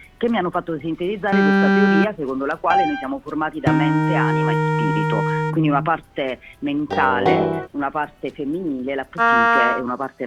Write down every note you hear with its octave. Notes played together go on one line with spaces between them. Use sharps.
G3
G5
D#3 A#4
G2 G4 A#4
E3 C4 E4 F#4 A#4
A#3